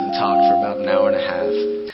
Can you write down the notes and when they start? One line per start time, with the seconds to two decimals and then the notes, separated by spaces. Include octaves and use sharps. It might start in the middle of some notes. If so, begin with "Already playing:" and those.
Already playing: G3 C#4 F4 G5
0.09 F5
0.36 F5
0.62 G#3 C#4 F4 C5
0.89 C#5
1.41 A#3 D#4 G#4